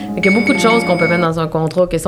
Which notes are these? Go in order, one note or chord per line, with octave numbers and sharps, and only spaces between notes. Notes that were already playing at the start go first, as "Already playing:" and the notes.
Already playing: G#2 C#4
G#3
G2 C#7
G2
C#7
F3
C#4 C#7
A2
A3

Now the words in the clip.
Fait qu'il y a beaucoup de choses qu'on peut mettre dans un contrat que si